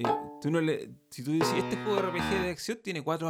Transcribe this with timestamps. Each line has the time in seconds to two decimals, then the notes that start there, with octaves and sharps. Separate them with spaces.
0.05 D3 A4 G#5
1.41 B2 G#3 B3 A#5
1.98 C#5
2.19 D#2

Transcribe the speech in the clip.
eh, tú no le, si tú dices, este juego de RPG de acción tiene cuatro